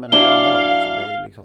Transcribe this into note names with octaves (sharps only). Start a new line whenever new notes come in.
F#2 D4 E4 F5 G7